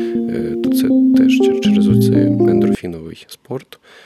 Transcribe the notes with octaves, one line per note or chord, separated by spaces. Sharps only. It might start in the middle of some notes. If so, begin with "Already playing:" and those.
Already playing: A#3 F4
A#3
A#3
C4
C4
C4
G4
G#3
A#2
D4
F4